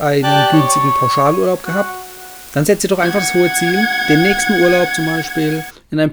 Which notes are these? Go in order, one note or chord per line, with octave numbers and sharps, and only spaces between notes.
G4 D5 G5 A5 F#6
C#5
F#4
F#5 G#6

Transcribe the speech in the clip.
einen günstigen Pauschalurlaub gehabt? Dann setz dir doch einfach das hohe Ziel, den nächsten Urlaub zum Beispiel in einem